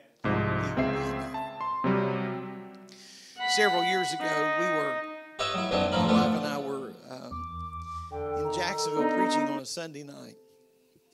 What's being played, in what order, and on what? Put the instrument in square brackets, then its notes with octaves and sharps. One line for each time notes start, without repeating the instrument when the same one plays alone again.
[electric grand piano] C2 G#2 F3
C#2 C4 G#4 E5 C7
A5
C6
C3 F#3 G3
[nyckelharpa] F#5 B5
D#4
[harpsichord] G4 B4 C#5 D#5 E5
F#3 E4
B1 F#2 D3 F#3 B3 C4
A2 F3 C4 A#4 B5
F3 A3 B3 D4
[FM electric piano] E2 [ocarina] D6
[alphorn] D3 [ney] A4 [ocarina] G5
[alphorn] D#3 [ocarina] A#5
[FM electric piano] B3 D4 [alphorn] D#4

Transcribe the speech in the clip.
He will be enough. Several years ago, we were, my wife and I were um, in Jacksonville preaching on a Sunday night.